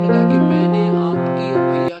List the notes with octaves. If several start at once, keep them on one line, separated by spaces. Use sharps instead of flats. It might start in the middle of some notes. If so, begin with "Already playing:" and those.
Already playing: F3
A#3
C4
D#4
D#4
F4
G#4
F4
C3 F4
F4